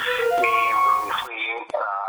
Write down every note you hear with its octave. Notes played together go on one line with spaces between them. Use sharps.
B4
A#4
F5
C#6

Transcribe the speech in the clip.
y fui a